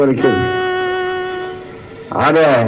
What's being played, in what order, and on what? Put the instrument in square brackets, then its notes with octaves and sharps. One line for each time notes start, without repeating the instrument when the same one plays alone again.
[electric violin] F#4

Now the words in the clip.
வரைக்கும். அதை